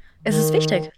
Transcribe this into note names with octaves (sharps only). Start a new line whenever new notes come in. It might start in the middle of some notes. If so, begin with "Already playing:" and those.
D#3